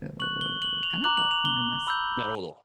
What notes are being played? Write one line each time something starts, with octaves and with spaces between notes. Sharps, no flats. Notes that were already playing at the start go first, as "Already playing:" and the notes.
C#6 F#6 F#7
G7
F#7
F7
A#5 D6 F#6 F#7
F#7
F7
G7
B5 E6 G6